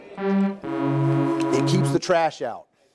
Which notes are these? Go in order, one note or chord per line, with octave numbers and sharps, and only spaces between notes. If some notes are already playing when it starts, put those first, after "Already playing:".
G3
C#3 E4